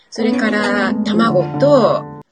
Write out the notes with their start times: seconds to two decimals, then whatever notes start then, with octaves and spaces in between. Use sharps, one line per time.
0.19 B3
0.32 C#4
0.49 C#4
0.59 B3
0.73 A3
0.87 G#3
1.14 F3
1.27 D3
1.54 D3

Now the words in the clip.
それから卵と、